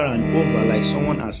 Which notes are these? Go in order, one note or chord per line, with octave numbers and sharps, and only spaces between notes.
D#3 G3